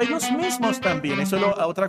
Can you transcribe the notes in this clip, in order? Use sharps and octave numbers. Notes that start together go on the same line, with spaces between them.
A#3
B3
B3
C4
C4
G3
F#3